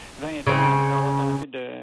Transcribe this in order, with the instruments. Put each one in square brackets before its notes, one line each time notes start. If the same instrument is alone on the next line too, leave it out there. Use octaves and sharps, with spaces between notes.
[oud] C#3 C4